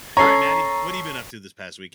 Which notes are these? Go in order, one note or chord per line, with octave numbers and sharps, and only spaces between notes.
C#4 A4 A#5 C#6 C7